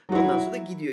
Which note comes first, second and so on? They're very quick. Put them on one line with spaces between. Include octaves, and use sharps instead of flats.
F#3 F#4 E4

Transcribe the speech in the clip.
Ondan sonra da gidiyor.